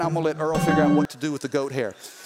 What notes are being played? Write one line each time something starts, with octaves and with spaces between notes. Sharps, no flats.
D#3
D#3 F3 G3 C#5 G5
F#2 D4 G6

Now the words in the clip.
I'm gonna let Earl figure out what to do with the goat hair.